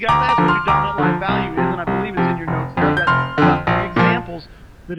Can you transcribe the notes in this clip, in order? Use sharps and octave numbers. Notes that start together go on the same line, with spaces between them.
D2 A#5 D6
A#5 D6
D3 F3
C6 F6
D2 A#5 D6
D3 F3
C2
C3 F3
C2
C3 F3
F1
F2 D3
G6
F1 C6 F6
F2 D3
A#1
A#2 F3